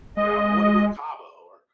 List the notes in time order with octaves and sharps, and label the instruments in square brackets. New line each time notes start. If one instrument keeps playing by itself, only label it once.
[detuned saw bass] G#3 [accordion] D#5